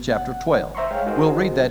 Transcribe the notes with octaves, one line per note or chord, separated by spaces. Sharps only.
F#5
C5 E5 A#5 C6 C#6
G#3 C#5 F5 G5
D#4 F#4 G#4 A#4 C5 D#5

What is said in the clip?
chapter 12. We'll read that